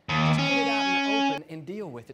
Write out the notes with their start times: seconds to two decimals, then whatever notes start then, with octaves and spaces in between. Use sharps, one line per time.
0.09 D#2
0.38 C#4